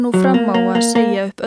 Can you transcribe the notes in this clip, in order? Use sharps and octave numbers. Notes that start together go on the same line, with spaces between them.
F#3
A#3
A#3
A#3
A#3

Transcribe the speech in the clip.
nú fram á að segja upp